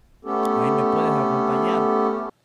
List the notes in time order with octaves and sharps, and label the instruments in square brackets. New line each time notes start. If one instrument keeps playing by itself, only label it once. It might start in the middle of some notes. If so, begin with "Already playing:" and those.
[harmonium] A3 B3 C#4 G4 A4